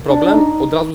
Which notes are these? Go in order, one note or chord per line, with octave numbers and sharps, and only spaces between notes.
D4
D4
D#4